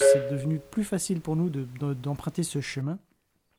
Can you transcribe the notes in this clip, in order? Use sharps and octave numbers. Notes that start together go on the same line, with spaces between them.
G#4 C#5